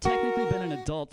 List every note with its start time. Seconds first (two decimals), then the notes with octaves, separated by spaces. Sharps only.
0.05 F#4 A#4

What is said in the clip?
technically been an adult